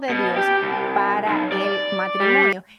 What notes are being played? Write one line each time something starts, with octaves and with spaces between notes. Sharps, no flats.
B2
G4
C2
B1
D5
G3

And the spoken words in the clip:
de Dios para el matrimonio.